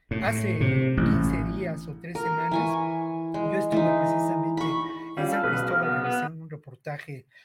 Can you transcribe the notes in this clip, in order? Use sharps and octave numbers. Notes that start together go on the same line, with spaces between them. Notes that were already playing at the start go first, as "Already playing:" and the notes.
A2
C3
A1
A#4
E3 G#5 C#6
G#3
E3 D#4
B5 C#6
G3 C#4 F4 F5
A4 F6
B1 C#3 B4 D#6
A#3
B3
B3